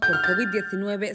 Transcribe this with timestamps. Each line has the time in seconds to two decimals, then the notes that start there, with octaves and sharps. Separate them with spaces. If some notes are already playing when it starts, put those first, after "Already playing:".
0.02 G6
0.13 F6
0.24 A6